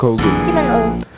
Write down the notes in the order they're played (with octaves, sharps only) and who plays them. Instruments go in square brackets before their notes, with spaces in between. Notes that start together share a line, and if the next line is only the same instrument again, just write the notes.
[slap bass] A#1 A#2 [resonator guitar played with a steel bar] D3 E3 [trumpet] G#4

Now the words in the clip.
Hogan. Give me an O.